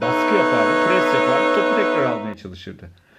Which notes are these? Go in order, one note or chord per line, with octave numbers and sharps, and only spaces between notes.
B3 D#4 A4 B4 C#5 E5